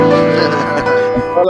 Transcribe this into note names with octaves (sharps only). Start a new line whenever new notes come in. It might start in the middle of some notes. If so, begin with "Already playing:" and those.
Already playing: A2 E3 B3 D4 B4
D5
B4